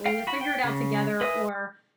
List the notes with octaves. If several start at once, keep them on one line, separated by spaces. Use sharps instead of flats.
F5 G5
F#4 B5
G5
C#3
B4 D#5 E5 G#5 D#6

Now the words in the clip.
We'll either figure it out together or